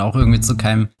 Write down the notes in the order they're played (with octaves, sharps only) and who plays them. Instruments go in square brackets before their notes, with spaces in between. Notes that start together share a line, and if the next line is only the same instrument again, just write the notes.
[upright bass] A2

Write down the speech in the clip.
auch irgendwie zu keinem